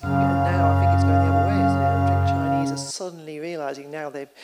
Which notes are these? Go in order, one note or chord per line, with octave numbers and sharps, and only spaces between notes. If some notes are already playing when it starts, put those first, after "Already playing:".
F#2 C#3 F5